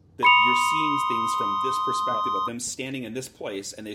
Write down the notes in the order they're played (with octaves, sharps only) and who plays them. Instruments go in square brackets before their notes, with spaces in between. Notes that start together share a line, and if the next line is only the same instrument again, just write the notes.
[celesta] B5 C#7 F7 [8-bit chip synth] C6 D#6